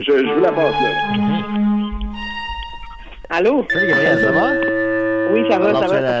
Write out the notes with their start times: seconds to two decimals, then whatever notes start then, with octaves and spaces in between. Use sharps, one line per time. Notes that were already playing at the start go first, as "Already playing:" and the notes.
0.23 D3
0.53 G#5
1.07 G#3
2.14 A#5
3.70 A2 A6